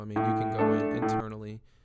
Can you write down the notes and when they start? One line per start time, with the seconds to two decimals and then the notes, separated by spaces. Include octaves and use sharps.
0.16 A2
0.59 A3 D4 A4
1.02 A2